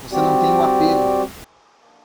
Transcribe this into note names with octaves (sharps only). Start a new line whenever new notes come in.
G3 C4 F#4 G4 D5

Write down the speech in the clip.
Você não tem o apego.